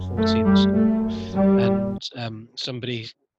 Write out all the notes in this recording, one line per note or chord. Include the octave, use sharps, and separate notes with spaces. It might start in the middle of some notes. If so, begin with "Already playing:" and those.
Already playing: F#2
A3
G3
F#2 A3
G3